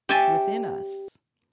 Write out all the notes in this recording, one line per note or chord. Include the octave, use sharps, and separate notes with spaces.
G4 C5 C#5 E5 G#5 A5